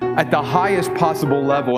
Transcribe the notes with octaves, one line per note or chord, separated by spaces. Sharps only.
B2 F#4
F#4
G#4
G#4
G4
F#4
F#4
G4
A#4
C#5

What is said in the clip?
at the highest possible level.